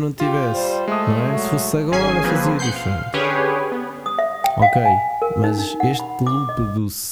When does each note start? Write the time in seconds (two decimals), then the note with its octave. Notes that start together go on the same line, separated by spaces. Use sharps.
0.20 F4 G4
0.54 G3 C5
0.88 G#3 A3 D#6
1.30 F#3 A3
1.91 G#1 C#4 G#4 G#5 C7
2.24 F3 A#3 C4 G#4 B4
2.59 F#5 C6 G6 C7
2.76 F5
3.14 D3 C#4 G4 G#4 B4 C#5
3.72 B3
4.06 D#6
4.19 E5
4.44 G5
4.62 F5
4.85 G#5
5.22 A#4
5.44 D#4
5.58 D4
5.80 F#5
6.00 B5
6.27 D6
6.49 D#5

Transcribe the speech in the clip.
não tivesse, não é? Se fosse agora, fazia diferente. Ok, mas este loop do,